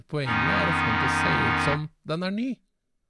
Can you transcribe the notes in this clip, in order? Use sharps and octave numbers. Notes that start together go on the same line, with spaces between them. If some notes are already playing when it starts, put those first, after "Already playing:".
F2 D#3 B3 C#4 D#4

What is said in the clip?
Poenget er å få den til å se ut som den er ny.